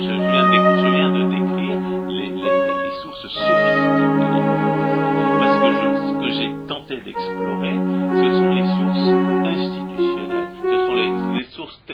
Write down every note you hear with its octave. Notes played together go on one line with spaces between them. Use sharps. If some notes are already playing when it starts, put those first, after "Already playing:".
Already playing: F#3 C#4
D#5
C#5
D#3 G#3 C#4 D#5
C#5
F#3 C#4 A#4
F#4
F#4
F4
F4
F#4
F#3 A#3 C#4